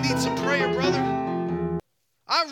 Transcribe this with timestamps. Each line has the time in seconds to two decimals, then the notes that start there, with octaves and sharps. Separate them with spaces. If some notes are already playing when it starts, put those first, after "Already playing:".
Already playing: E2 C3
0.10 B4
0.16 A3
0.26 A#4
0.38 F3 A4
0.60 E2 G#4
0.82 C3 F#4
0.93 G4
1.05 A3
1.27 F3
1.48 E2